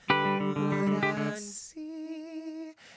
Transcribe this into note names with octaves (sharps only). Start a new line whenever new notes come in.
D3 G4 B4
G3
D3
D3
G3
D3
D3 G4
D3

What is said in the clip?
What I see,